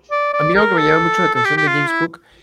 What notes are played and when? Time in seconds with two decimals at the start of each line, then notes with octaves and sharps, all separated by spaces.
0.11 D5
0.33 D5
0.56 A#4
0.78 A4
1.34 A4
1.45 G4
1.57 G4
1.67 F4
1.89 E4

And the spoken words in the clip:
A mí algo que me llama mucho la atención de James Cook